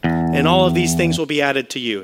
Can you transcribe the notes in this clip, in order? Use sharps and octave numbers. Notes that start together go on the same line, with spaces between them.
E2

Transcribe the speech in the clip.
and all of these things will be added to you.